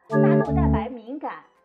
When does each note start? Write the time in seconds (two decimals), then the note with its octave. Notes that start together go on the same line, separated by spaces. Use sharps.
0.12 D3 A3 D4 G4 C#5
0.47 D2 D3 A3 C#4